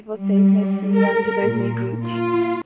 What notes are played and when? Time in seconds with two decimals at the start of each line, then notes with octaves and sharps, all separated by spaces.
0.13 G3
0.95 A#4
1.44 A#2
2.04 F4